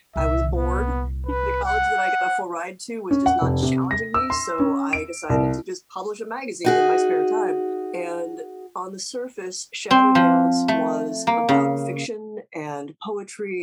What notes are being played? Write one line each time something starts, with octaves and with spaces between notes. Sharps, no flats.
C2 A#2 E5
B3
B4
F#5
C#4
F#5
F1
C3
A#6
E6
C6
C#4
D7
C2
D#4 F#4 G#4
C4
F3
A3
A#3
C#3